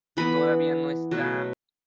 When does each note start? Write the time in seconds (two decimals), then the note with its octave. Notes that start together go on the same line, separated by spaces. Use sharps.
0.17 E3 B3 B5
1.11 B2 F#3 A3